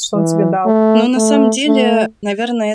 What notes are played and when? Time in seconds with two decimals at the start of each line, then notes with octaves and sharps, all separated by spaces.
0.15 E3
0.65 A3
1.16 A3
1.67 A3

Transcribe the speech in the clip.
что он тебе дал? Ну, на самом деле, наверное,